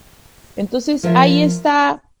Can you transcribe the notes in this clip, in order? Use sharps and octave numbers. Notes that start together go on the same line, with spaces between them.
F3 F4 A#4 C#5 D5 E5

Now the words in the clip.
Entonces hay esta